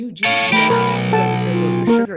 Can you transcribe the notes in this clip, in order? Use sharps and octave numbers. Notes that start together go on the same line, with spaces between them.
A4 C#5 F5
A3 G4 A#4 B5
B1 A#4
A4 F#5 A5
F4
A#3 A#4